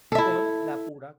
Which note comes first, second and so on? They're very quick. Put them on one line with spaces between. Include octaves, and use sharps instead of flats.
A4 E5 E4